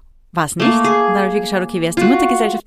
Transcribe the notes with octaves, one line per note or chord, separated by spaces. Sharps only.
A3 A#3
G#4
F4 F#4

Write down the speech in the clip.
War es nicht. Und dann habe ich geschaut, okay, wer ist die Muttergesellschaft?